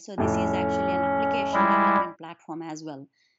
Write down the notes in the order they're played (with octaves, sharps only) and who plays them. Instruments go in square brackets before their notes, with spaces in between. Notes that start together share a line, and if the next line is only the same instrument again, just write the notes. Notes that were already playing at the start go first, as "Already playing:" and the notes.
[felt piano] F2 A2 [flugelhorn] C#4
[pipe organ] G3 G#3 E4